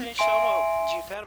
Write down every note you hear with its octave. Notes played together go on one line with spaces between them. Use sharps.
E5 G#5 C6 D7